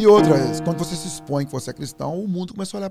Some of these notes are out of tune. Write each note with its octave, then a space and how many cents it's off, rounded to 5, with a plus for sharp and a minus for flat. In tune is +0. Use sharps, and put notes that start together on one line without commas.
D#3 +10 A#3 +0 F4 -30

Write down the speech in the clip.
E outra, quando você se expõe que você é cristão, o mundo começa a olhar